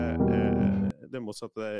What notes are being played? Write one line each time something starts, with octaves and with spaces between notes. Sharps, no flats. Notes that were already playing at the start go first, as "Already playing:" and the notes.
Already playing: E2
B2 G3 A#3
G2